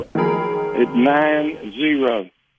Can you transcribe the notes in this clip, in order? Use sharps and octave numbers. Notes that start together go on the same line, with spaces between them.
D#3 F3 F#3 G#4 A#4 B5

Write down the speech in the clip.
were- It's nine zero.